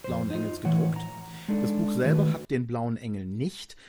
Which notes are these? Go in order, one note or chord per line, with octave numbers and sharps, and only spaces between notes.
F2 C5
D#4 F4
A2 E3 C#5 F#5
A#5
G#3 D4 D#4 A4 D5
D#3 A3 F#4 B4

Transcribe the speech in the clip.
blauen Engels gedruckt. Das Buch selber hat den blauen Engel nicht.